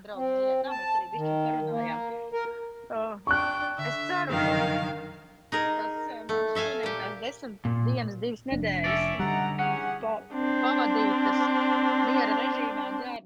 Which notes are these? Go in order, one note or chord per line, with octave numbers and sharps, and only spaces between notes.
C4
A5
D#3
A#3
A#4
D4 G5 C#6 F#6
D3 E5
F1 F#2 D#3 F#3 F5
D#4 G#4 A#4
A3
A4 E5 F5 G#5
A#2 G4
A#2
F1 D4
C#4 A4 D5 E5
B2 D3 G3 D#4 F#5 A#5
E3 C#4 G4 G#4 F#5
C4 D4